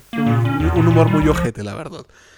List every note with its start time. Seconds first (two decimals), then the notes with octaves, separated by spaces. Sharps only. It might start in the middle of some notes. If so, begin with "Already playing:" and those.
0.13 A#3
0.26 A#2
0.45 C#4
0.60 E2
0.76 A#2
0.91 A#2
1.07 G3
1.21 C2
1.33 F3